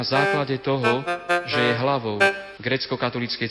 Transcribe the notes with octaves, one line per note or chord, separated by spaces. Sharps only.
G3
A3
F3
F3
D3
G3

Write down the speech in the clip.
základe toho, že je hlavou grecko-katolíckej